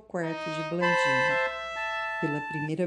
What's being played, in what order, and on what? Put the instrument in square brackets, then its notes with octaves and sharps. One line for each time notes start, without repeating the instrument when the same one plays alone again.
[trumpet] D#4
[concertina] C5 A5 [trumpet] B5
[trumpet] E5
[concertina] A5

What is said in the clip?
quarto de Blandina. Pela primeira